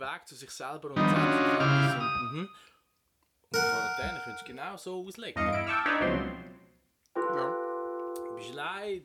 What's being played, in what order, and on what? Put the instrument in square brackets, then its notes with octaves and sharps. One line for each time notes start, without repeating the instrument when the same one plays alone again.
[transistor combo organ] D#3 F3 G3 B3 D4 D#4
C#4 D4 F4 F#4 C#5 D#5
C#3 E4 G4 F5 D6 F6
D#6
[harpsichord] A#4 F#5
[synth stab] E2 G2 D#5 F5 C#7
E4 D7
G5 A5 C#6 D6 E6 F6
D4 D#4 B4 C#5 D5 E5
C#2 B2 F3 F#3 C4 C6
[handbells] F4 G4 A4 B4 G5